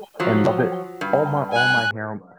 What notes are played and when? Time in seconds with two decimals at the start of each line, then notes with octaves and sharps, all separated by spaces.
0.20 F3 F#3
1.01 G2
1.52 G#5 F#6